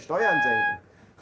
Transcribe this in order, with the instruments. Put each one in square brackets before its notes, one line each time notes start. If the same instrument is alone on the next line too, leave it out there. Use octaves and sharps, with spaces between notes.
[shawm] G#5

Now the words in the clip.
Steuern senken.